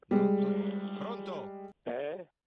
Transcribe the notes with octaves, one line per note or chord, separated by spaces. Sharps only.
G3 G#3